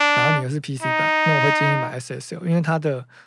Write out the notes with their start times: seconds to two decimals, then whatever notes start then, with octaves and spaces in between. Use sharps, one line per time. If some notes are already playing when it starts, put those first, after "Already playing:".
Already playing: D4
0.83 D#4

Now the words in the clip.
然后你又是 PC 版，那我会建议买 SSL，因为它的